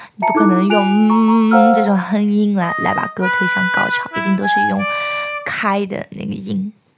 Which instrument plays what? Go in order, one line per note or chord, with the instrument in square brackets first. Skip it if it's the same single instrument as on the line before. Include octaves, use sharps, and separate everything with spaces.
[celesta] E5 A5 A#5 C#7
D#4 E4 A4 D6 F#6
F4 G#5 F#6 D7 F7
A#5 C#6
A#5 C#6
C5 F5 F#5 A#5 E6 F6
[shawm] D#5
B4
E4
G#5
D5